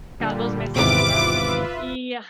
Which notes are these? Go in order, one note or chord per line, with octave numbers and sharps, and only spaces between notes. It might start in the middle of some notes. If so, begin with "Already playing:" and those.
A#2 D3 G3
G#1 E2 C3 F4 B4 E5 D6